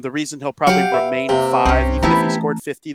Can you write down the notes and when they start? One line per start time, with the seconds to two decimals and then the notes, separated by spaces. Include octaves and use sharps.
0.67 F#3 G4 F5 F#5
0.92 B4 E5
1.29 C3 A#3
1.65 C2 G2 C4 C#4
2.03 E3 A3 B3 C#4 E4 G4 A5 A#5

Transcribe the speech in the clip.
the reason he'll probably remain five, even if he scored 50